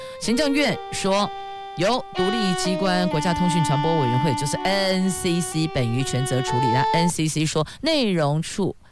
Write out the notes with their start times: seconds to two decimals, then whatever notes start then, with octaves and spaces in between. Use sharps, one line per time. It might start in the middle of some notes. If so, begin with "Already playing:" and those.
Already playing: C5
0.24 A#4
0.73 G4
2.16 F#4
2.65 D#4
3.12 D4
4.56 F#4
5.04 F#4
5.52 G4
5.99 F#4
6.47 A4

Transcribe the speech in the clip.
行政院说，由独立机关国家通讯传播委员会，就是 NCC 本于全责处理。那 NCC 说，内容处